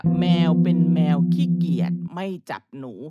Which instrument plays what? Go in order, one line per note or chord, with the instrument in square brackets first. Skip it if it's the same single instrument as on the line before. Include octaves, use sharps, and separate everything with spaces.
[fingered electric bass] E3 F3 B3